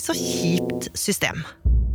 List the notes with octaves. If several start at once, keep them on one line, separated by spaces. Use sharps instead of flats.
F2 B2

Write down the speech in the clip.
så kjipt system.